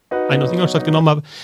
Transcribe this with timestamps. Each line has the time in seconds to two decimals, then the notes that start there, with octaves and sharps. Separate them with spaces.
0.11 D#4 F#4 B4
0.29 B3
0.45 F#3
0.61 F#3
0.78 D#4